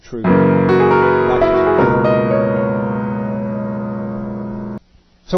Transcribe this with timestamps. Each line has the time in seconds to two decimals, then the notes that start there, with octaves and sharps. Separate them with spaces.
0.24 F#2 C#3 E3 A#3
0.69 F#4
0.80 G#4
0.91 A#4
1.02 B4
1.41 E4
1.54 F#4
1.67 G#4
1.79 C#2 B2 A#3 A#4
2.04 D#5
2.31 C#5
2.56 C#5